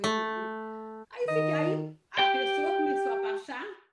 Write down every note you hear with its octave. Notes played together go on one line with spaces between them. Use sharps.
A3
D#3 D#5
G4 G5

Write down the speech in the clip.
Ele, ele... Aí, fiquei, aí a pessoa começou a passar